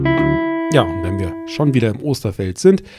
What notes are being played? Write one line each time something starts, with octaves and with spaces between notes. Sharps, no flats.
E4